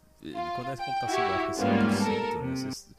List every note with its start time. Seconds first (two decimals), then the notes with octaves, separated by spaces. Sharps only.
0.35 F4
0.80 G5
1.09 E4 F#4 G4
1.57 G#2 G3 A#3 B3 C#4 F4
2.00 A4 A#4
2.40 C3